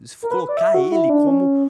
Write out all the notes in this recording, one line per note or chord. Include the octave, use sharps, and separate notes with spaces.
A#4
B4
D5
E5
F#4
E4
D4
C#4